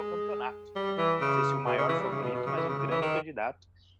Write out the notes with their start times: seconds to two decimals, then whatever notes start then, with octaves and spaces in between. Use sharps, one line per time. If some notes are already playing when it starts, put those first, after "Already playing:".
Already playing: G#3
0.76 G3
0.98 E3
1.21 C#3
1.66 B2
1.78 C#3
1.89 E3
2.00 G3
2.12 C#3
2.22 B2
2.34 B2
2.46 C#3
2.57 E3
2.68 C#3
2.79 C#3
2.91 E3
3.02 D#3